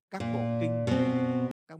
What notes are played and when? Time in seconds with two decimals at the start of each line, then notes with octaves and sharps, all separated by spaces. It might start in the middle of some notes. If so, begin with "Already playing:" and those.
0.20 A#2
0.87 B2 C4